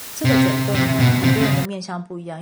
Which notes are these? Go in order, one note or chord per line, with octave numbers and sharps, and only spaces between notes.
C3
C3
B2
C3
C#3